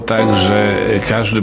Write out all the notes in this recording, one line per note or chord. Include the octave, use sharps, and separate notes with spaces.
G3 C#4 F4 F#4 B4 C5